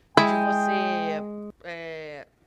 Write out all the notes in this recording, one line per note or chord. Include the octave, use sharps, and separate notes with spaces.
G#3 E4 G5